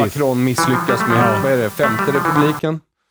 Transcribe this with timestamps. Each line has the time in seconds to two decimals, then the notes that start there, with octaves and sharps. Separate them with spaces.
0.58 E3
0.74 F3
0.89 G3
1.00 A3
1.10 F3
1.21 G3
1.83 A3
1.99 G3
2.15 F3
2.25 E3
2.36 D3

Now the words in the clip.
Macron misslyckas med, Ja. vad är det, femte republiken?